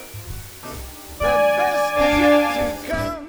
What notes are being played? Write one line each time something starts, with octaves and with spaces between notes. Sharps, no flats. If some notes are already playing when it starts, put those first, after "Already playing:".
D5 G#5
D4 F5